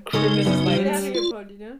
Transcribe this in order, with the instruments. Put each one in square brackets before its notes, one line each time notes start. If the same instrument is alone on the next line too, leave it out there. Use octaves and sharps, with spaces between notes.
[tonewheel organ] C#3 D#4 [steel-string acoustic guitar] G#3 A4 C#5
[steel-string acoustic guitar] F#2 B3
G3
[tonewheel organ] F4